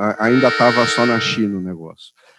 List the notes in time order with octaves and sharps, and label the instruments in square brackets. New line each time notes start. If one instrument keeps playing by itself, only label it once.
[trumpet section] D#4 A4 A#4 F#5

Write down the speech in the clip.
ainda estava só na China o negócio.